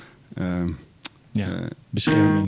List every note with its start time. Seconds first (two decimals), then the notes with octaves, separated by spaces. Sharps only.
2.07 D#3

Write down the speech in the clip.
ehm, Ja, bescherming.